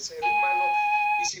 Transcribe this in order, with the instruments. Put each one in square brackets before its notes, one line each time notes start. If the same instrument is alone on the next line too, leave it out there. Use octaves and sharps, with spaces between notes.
[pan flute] G#5